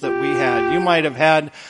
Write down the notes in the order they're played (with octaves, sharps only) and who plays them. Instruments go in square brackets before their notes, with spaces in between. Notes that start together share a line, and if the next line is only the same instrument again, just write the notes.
[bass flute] F4 [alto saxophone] G4